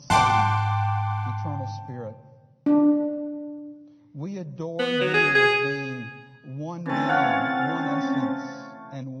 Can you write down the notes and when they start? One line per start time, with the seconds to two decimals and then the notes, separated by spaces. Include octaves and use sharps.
0.10 G#2 F#5 G5 A5 C6 D6
2.66 D4
4.79 B3
5.01 F#3
5.13 G#4
5.35 G#4
6.86 E3 A3 C4 C#4 A6
7.09 C#5 F5 F#5